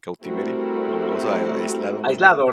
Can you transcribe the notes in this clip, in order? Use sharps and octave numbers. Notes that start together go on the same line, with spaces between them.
G3 A3 C4 E4 F#4 A#4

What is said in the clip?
cautiverio. O, o sea, aislado. Aislado,